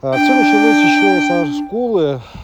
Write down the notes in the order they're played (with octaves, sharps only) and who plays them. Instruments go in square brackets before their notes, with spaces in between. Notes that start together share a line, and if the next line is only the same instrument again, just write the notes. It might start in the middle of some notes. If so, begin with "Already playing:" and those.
[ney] D4 [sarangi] G5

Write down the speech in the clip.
Все началось еще со школы.